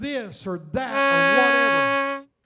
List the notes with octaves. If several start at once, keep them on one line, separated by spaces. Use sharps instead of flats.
C#4